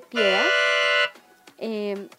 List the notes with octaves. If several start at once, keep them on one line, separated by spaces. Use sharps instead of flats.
B4 D5 E5 C6 F6 F#6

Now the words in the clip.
piedad eh,